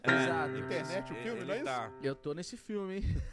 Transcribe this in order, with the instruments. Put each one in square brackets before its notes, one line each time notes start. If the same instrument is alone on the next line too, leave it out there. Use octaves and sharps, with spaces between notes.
[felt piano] C3 F6 G6 A#6